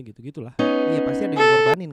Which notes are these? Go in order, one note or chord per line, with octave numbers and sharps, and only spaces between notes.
B3 C#4 D#4
A4